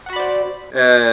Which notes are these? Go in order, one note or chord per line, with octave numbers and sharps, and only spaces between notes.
F#4 C5 D5 F#5 B5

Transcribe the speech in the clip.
e,